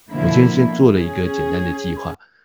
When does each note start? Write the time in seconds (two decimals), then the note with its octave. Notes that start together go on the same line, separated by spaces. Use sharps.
0.10 B2 D3 F3 A#3 E4
0.93 C#4 G#4